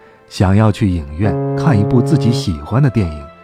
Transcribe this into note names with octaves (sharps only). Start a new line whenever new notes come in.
C#3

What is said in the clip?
想要去影院看一部自己喜欢的电影，